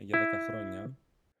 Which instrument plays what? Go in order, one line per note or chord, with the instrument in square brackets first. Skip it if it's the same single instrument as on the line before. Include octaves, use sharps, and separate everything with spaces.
[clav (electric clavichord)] E4